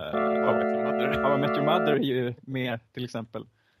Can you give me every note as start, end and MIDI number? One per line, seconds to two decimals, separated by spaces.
0.13 1.94 57
0.13 1.94 66
0.13 1.94 74
0.13 1.94 76
0.13 1.94 77